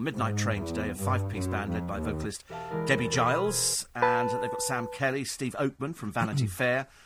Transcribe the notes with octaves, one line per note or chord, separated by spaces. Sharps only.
G#2
E2
G2
F#2
F2
D#2
E1 G4 E5 F5 A5
E3 G#3 E4 A#4 D5
E1 A6
B2 A4 B5 F6 B6 D#7
G#4 C5
B4 A5